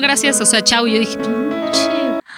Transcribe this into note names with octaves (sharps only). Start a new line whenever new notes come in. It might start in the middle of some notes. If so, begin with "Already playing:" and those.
G#3
A3
G#3 B3
A3 C#4
A3 C#4
E4
D#4
C#4 E4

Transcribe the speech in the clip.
gracias, o sea, chao. Y yo dije, pinche